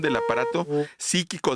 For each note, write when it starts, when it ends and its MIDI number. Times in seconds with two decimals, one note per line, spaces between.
0.04 0.50 70
0.65 0.81 50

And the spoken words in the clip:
del aparato psíquico